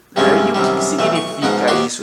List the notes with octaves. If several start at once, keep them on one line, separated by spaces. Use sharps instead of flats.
G2 C3 F3 F#3 G#3 C#4
F#2 C3 D#3 G3
B1 E3 A3
C#6
G#2 B2 F3 D#4 F#5 A#5
D#2 F#4 G4 C5 C6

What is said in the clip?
Né? E o que, significa isso?